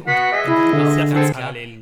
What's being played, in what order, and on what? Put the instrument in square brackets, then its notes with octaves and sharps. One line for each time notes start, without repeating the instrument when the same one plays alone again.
[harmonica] B3 F#4 F#5 [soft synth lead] B6
[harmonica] G#4 D#5 E5
[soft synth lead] E4
D3
[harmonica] C4 G#4 A4